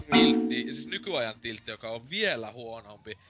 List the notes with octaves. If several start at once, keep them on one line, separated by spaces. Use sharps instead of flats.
A#3 B3 C#4 D#4 F#4 A4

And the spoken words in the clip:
Mm. tiltti, ja siis nykyajan tiltti, joka on vielä huonompi,